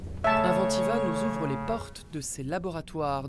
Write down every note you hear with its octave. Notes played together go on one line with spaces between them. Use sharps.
C#3 A3 C#5 E5 A5